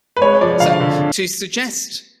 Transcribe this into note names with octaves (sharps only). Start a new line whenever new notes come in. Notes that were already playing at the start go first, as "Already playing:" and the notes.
B4
G#3 C#5
F3 D5
D3 F5
D3